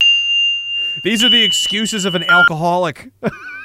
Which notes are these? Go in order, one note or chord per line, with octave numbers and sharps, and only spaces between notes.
F7
F#7
F6